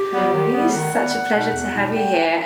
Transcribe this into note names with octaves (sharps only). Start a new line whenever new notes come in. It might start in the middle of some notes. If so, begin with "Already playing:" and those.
Already playing: G4
G3 B3
D#3
G3 B3
D#3 F#5
G3 B3
E2
B2 G3 D#4
E2
B2 G3 D#4
E2 G5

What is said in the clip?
No worries. It's such a pleasure to have you here.